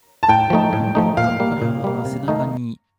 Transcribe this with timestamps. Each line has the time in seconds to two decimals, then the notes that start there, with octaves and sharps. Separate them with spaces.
0.23 A5
0.29 A2 G5
0.50 F3 A3 D#4
0.73 A2
0.95 F3 A3 D#4
1.17 A#2 F5
1.40 G3 A#3
1.62 A#2
1.84 G3 A#3
2.05 C3
2.28 D#3 A3 D#4